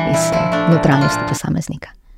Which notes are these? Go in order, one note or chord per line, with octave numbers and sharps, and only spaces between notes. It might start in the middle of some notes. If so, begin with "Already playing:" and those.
Already playing: E3 G3 D4
A#2 E4
F3 E4
A3 D4
A#2
D4
F4
A#2